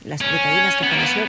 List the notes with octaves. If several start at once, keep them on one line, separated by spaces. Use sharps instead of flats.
C#4
B3
A#3
B3